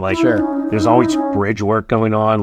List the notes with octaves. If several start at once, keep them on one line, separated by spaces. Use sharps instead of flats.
E4
D#4
C#4
D#4
D#4
E4
D#4
C#4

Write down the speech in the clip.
Like, Sure. There's always bridge work going on.